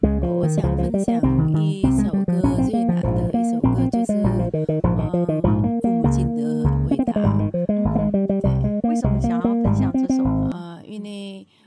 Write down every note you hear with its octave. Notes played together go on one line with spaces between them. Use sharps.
C#2 C#3 G#3
F3
D#3
G3
C#2 C#3 F3
F3
G3
A#3
C2 C3 C4
D#3
D#3
C2 C3 C4
G#3
G3
F3
A#1 G#2 C#4
C4
A#3
F3
A#1 G#2 F3
A#3
A#1 A#2 C4
C4
A#3
G#3
A#1 A#2 G3
F3
D#3
D#3
A#1 G#2 F3
D#3
F3
D#3
A#1 G#2 F3
A#3
A#3
C#2 C#3 A#3
C#2 C#3
C#4
C4
A#3
G#3
G#1 G#2 G3
D#3
F3
G#3
G#1 G#2
A#3
G#3
G3
G3
C2 C3 G3
G#3
A#3
C2 C3 G#3
A#3
A#3
G#1 G#2 G3
C4
C4
C4
G#1